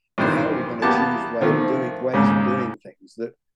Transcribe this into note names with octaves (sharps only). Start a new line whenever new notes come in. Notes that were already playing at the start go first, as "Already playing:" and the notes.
A#1 G2 D#3 E3 C5
E2 A#3 B3 G4 A5
D3 D#3 F3 A3
D#2 G#2 C#3